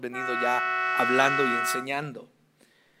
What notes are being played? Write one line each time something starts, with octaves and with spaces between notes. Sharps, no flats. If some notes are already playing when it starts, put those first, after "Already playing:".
F#4 E5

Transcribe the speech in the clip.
venido ya hablando y enseñando.